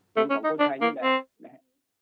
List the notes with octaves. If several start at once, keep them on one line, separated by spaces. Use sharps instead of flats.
A3
C#4
D#4
D4
A#3
C4